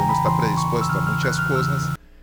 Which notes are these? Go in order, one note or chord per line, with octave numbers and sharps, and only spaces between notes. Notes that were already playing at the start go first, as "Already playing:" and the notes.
Already playing: E2 C#3 E3 G5 G#5 A#5
B5
E2 C#3 E3 C6
C#6
E6
E2 C#3 E3 F6
F6
F#6
F6
E2 C#3 E3 E6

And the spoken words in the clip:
Uno está predispuesto a muchas cosas